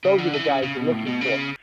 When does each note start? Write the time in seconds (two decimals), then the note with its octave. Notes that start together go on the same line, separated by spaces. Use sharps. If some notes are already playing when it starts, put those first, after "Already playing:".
0.05 C#3
0.18 D3
0.33 E3
0.48 C#3
0.63 C#3
0.77 B2
0.92 A2
1.06 B2
1.21 C#3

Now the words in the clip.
Those are the guys you're looking for.